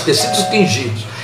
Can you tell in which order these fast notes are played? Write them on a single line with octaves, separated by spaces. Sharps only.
D#5 F#5 C#5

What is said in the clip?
tecidos tingidos,